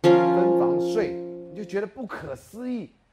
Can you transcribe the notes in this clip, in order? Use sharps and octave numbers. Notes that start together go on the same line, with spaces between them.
F3 C#4 F4 A#4